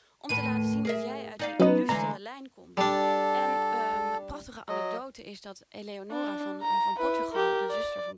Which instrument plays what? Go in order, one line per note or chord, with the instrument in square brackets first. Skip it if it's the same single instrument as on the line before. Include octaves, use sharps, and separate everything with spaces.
[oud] D#2 A2 B4 [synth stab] D#7
[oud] G#4 A#4 E5
D#4 D5 F5
[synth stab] F#3 C#4 D#4 [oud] B3 B4
[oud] D3 E3 G#3 [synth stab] A#5
[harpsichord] G3 D4 [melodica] A4
[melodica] F#3 D#5
[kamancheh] D4
A#5
E4 B4
G4 A#4
D5